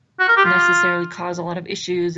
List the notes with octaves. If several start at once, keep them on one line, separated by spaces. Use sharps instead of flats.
F#4
A#4
G4
F4